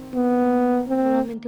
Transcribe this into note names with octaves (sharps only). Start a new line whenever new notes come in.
B3
C4